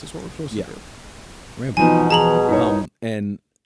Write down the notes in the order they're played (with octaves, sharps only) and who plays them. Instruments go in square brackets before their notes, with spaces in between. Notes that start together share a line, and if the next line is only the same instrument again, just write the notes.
[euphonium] B2 [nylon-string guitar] E3 F3 B3 [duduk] D#4 [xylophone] G#5
[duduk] G#4 [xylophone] A5 A#5 F#7
[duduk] D#4 [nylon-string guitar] E4 A#4 C#5